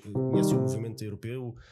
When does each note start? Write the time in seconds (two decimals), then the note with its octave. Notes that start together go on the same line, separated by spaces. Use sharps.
0.15 C3
0.33 D#3 G3
0.51 C3